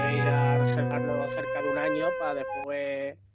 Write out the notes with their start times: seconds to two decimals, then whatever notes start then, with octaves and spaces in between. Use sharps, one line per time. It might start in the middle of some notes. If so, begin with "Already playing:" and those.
Already playing: B2 B3 G#4
0.31 B4
0.75 C5
2.49 G#5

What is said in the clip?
de ir a reservarlo cerca de un año para después